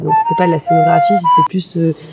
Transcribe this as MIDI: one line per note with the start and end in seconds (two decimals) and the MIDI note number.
0.09 0.24 81
0.25 0.51 82
0.67 1.18 77
1.24 1.43 83